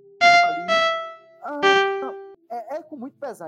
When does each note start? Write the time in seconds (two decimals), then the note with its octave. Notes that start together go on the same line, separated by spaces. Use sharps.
0.21 F5
0.69 E5
1.63 G4